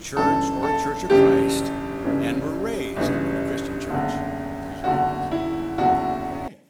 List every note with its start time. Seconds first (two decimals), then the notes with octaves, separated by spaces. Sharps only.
0.16 G1 F#2 C#3 E3 A4
0.63 A4
1.10 G1 F#2 C#3 E3 G4
2.04 G1 F#2 C#3 E3
2.96 G1 F#2 C#3 E3
3.90 F#1 E2 D3
4.84 F#1 E2 D3 F#4
5.31 E4
5.78 F#1 E2 D3 F#4